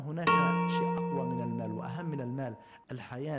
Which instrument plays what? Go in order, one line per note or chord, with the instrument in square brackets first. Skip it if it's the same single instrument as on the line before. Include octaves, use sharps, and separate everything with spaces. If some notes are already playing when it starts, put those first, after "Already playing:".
[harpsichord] F2 [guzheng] A#4 [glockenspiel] A#5 E7 [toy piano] C#6